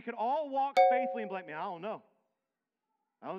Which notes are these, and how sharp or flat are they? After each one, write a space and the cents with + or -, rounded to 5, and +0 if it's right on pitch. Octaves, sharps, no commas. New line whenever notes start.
C5 +40 F#5 +0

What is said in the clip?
could all walk faithfully and be like, man, I don't know. Oh,